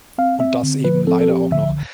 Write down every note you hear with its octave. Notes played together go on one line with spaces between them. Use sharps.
C4 F5
C4 E5
D3
F3 B4
C4 A4
A4
F3 G4
D3 E5